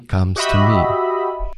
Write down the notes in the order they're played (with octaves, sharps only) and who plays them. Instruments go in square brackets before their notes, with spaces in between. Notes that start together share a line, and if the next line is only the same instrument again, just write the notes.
[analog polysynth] F#4 G4 D#5 E5 B5